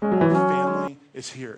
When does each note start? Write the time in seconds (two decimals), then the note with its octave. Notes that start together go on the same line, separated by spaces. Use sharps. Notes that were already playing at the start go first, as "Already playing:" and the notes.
0.02 G#3 C#4
0.12 F#3
0.21 E3
0.31 F#3 C#4
0.67 G#3